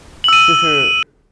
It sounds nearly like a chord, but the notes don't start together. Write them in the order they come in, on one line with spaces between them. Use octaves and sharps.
F#7 E6 D#7